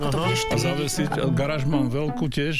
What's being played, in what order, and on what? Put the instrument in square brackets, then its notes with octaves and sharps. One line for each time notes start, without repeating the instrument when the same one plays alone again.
[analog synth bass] B2 [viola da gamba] A4
[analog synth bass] D3
[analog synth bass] E3 [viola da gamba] F#4
[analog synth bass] F#3 [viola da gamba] A3
[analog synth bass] D3
E3
D4
B3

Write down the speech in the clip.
Budeš a zavesiť. A garáž mám veľkú tiež.